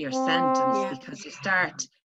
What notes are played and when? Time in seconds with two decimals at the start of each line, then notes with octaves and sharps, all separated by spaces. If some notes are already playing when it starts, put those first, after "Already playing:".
0.12 C4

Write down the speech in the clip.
your sentence yeah. because you start